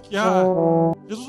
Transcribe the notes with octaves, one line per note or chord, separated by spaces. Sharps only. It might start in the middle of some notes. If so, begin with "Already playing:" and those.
F#3
E3